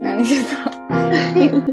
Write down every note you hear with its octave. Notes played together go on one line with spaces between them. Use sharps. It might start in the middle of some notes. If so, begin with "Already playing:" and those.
Already playing: G#3 C4 F4 A#4
C3 E3 A#3 F4